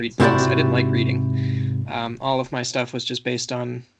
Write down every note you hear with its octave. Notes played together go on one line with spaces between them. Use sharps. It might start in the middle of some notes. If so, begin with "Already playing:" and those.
G#2 C3 E4 F#4 G4 D5